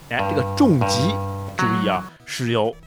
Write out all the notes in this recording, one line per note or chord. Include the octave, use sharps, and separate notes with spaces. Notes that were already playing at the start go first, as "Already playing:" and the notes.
G2
G2
F#3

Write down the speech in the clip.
哎，这个重疾，注意啊，是由。